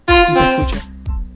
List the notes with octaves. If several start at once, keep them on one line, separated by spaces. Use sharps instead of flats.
F4
C4